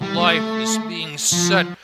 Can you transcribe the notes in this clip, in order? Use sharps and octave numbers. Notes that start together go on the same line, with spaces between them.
G3
A3
F3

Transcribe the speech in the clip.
life is being set